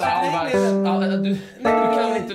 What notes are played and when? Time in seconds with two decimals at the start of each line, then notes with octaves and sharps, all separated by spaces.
0.03 G5 A5
0.54 G3
1.65 A#3 A4 E5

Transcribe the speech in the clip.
Alltså, all är världs... Du, Nej, men du kan inte